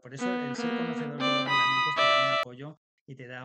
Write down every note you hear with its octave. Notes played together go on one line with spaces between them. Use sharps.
B3
A#3 B3
C4 D5
B5 D#6
D5 E5